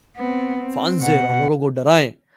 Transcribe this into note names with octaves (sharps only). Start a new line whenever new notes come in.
B3 C4
C4
B2 F#5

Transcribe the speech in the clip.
فانذر اور لوگوں کو ڈرائیں۔